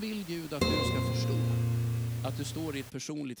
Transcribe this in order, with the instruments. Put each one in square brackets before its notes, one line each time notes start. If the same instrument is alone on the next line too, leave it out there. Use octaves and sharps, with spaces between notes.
[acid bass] F2 [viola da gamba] A#2 [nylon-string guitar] C5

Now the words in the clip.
vill Gud att du ska förstå att du står i ett personligt